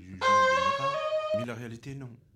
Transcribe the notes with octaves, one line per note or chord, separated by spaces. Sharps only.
C5
C#5
D#5